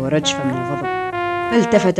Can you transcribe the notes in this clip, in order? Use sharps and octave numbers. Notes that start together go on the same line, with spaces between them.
C#4
F4
F#4
F4
A#3